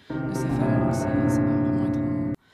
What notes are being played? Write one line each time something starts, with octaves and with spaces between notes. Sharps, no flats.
C3 D#3
C3 D#3
C3 D#3
A#2 D3
A2 C3
F2 A2
G2
A2 C3
A#2 D3
C3 D#3